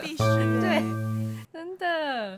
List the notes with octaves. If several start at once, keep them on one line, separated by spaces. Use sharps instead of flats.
A2 D6 G6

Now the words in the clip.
必须哎、对真的。